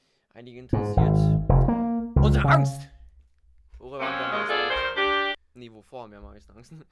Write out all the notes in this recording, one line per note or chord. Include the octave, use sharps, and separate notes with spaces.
G#2
G#1
F1
A#3
C#2
C#3
F#3 A#3 C4 C#4
D#2 C#3 G#3
B3 F4 G#4 A4 D5
D#3 G3 A#4 C5
D4 G4